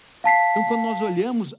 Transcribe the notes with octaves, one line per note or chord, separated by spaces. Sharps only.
F5 A5 B6 C7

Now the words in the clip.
Então, quando nós olhamos